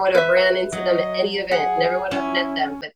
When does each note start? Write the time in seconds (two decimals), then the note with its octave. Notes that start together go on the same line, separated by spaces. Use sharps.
0.15 B4 E5
0.72 F#3 D#5
1.51 G#4 F#5
2.11 C#4 E4